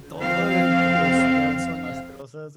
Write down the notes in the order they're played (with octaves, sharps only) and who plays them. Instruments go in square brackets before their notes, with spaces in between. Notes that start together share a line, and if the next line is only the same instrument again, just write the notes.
[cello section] F2 C4 F5